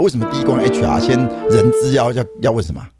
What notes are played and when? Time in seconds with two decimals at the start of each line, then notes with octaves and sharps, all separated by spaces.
0.20 E3 A#3 D4 E4
0.59 G4
0.99 F4
1.39 A4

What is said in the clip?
为什么第一关 HR 先人资要要要问什么？